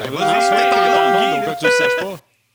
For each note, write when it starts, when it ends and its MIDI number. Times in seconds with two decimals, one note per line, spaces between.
0.22 1.31 67
0.22 1.70 77
1.65 2.00 71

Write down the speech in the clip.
Ben, vas-y, mets en ondes, donc tu le saches pas.